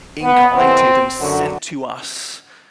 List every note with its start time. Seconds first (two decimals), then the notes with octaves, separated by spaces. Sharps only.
0.23 B3
0.54 D#2 C#3 E3 C4
1.19 F#2 D3 F#4